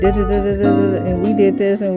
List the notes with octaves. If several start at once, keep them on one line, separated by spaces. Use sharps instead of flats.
G#1 F#5 D#6
G#2 B3 C#4 D#4 F5